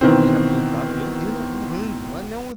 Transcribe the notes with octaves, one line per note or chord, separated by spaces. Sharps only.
B2 D#3 E3 C4